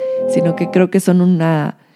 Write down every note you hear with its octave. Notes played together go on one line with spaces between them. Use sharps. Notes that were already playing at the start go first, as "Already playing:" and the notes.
Already playing: C5
E2 B2 G#3 C4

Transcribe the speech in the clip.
sino que creo que son una